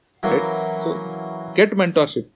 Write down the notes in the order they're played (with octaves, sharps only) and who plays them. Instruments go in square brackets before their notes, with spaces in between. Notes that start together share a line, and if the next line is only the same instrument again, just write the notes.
[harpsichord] E3 F#3 A#3 C#4